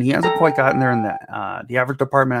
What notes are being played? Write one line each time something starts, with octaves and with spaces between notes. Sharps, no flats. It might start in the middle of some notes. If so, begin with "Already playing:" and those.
A4 G5 A#5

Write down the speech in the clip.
He hasn't quite gotten there in the uh, the average department.